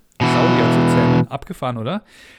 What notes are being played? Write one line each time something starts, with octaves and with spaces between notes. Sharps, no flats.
B2 E3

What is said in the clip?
Saurier zu zähmen, abgefahren, oder?